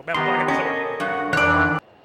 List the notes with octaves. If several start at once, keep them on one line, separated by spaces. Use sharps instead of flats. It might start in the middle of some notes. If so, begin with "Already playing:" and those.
D#3 B3 G4 A#5 C6
C#4 A4 A#4 C#5 D#5
G2 F#4 F#5
F2 D#3 E3 D4 C#5 D5 F#5 F#6